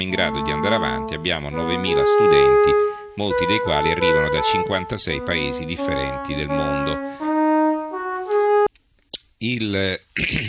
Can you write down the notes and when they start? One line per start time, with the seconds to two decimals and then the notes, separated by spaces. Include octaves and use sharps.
0.10 A3
1.52 B3
1.88 G#4
3.30 B4
3.65 A4
4.01 B4
4.37 A4
5.08 B3
5.79 C#4
6.50 C#4
7.21 D#4
7.92 F#4
8.28 G#4